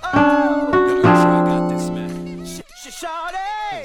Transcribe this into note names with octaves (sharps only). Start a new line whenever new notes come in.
C#4 D4
F#4
F3 C4 D4 G#4